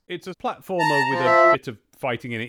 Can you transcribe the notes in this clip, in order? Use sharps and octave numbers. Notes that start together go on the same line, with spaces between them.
A5 A#5
F3
E5